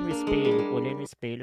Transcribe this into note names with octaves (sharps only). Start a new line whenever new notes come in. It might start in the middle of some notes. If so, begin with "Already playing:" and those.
Already playing: D4
A#3
G#3
G3
G#3
G3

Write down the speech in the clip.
no espelho, olhei no espelho